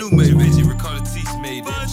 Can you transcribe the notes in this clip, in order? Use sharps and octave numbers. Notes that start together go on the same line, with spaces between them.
E2 D3 F3